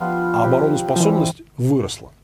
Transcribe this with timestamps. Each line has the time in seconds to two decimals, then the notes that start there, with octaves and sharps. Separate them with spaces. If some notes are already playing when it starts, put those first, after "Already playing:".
Already playing: F3 G3 B3 D4 F4 B4
0.43 C4 G4 B4
0.96 F3
1.00 E3 G3 C4 E4